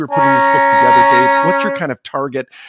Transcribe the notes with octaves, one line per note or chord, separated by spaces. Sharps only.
C#4 G#5 A#5